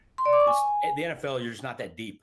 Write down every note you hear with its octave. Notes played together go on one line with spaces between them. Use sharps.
C6
D5
D6
C#6
G#5